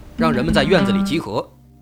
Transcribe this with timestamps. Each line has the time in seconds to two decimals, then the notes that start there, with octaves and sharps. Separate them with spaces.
0.18 A#3
0.34 G#3
0.49 G#3
0.63 F3
0.78 G3